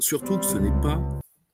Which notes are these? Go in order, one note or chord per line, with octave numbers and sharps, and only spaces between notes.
G3 C4
C#2